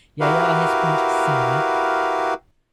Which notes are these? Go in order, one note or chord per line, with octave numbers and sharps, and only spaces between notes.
E4 F#4 G4 A#4 B4 F5